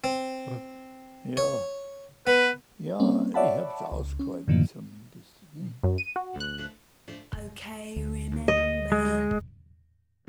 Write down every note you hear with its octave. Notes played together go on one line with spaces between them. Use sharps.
C4
C#5
B3 B4
G3 A#3 C4 C#4
C#5 D5 E5 F#5 A5 B5
C#2
C#4
F#2 A2 D3 D#3 F3 A#3
F#2
D#7
F#4
F#6
D2
D#5
G#3